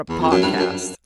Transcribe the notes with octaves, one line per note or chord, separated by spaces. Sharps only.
E2
F2
F#2
G2
F#2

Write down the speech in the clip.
a podcast,